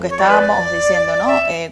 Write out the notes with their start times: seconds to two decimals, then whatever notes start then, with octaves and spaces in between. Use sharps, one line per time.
0.09 C#5
0.19 D5
0.29 B4
0.39 D5
1.27 E5